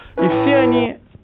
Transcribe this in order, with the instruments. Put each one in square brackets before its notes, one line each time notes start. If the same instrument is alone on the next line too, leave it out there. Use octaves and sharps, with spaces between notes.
[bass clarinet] C#4 [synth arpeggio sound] E4 B4
[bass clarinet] A2